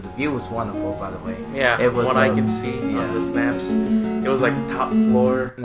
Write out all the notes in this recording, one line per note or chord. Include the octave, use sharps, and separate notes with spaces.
F#2
F#2
F#2
F#2
D#4
D#3
D#2
A#3
D#2
D#2
D#2
F#3
A2
A2
F#3
A#3
C#4
F3
C#4
C#4
F#3
A3
A3
F#3
F#3
C#3
A#3
F#3
A3
A2
C4